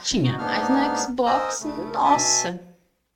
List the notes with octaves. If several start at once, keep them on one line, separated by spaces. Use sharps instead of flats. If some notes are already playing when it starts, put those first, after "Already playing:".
D#4 F#4
G#2 A#3 B3 D4 D#4 F6
A#4 C5 D#5 G#5 D#6 E6
C#3 A3
B2 E5 G#5 A5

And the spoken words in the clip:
Tinha. Mas no Xbox, nossa.